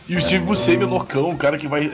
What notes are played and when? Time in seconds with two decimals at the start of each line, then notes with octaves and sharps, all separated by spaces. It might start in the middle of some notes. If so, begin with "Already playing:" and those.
0.15 E2 D5
0.46 C#5
0.54 B2 F#3 D5